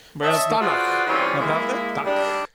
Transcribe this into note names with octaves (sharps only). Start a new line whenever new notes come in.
D4 C#5 D#5 E5
F4 F#4 G#4 B4 C5 D5
E3 G3 C4 C#4 F4
G#3 A#3 E4
G3 D4 D#4